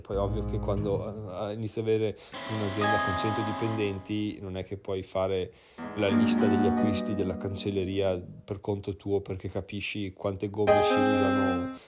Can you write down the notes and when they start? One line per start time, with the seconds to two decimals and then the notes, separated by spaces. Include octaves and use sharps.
0.13 A#1 G#2
0.77 D2 A2 D#3
2.34 C4 C#4 E4
2.81 D#5 G#5
5.78 E2 G#2
6.08 F2 A#2 F#3 G#3 A#3 D4
6.37 F#2 F#5
6.77 G3 B4 D#5
10.67 G#4 D#5 G5
10.91 C4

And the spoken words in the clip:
Poi ovvio che quando eh, inizi ad avere un'azienda con 100 dipendenti non è che puoi fare la lista degli acquisti della cancelleria per conto tuo perché capisci quante gomme si usano